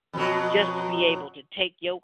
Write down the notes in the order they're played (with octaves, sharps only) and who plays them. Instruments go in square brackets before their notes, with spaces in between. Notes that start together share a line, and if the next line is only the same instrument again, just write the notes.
[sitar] F2 B2 F#3